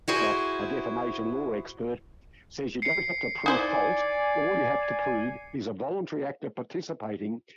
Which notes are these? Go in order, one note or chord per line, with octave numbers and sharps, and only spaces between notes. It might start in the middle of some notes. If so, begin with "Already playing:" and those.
E4 F#4 G#4 C5
C7 C#7
D#4 E4 C5 D5 G#5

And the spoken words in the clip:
a defamation law expert, says you don't have to prove fault. All you have to prove is a voluntary act of participating